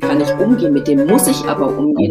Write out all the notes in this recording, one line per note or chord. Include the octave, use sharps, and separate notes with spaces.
C#3 B4
D5
D3
C#5
C#5
B4
C#5
B4
D5
C#5
F#3 B4
D3
D3 A#4
G4
G4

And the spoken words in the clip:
kann ich umgehen, mit dem muss ich aber umgehen.